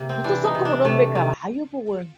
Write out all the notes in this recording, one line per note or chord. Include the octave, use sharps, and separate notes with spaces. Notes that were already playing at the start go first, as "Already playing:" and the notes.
Already playing: C3 A#3
C4
E3 D4
D#4
C3
D4
C3 A3
C3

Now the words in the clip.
Estos son como nombre de caballo, pues, weón.